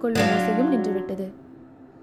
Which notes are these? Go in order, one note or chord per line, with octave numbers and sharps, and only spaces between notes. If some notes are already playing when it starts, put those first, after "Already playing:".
F#3 D4 F4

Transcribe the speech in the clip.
கொள்ளும் ஓசையும் நின்றுவிட்டது.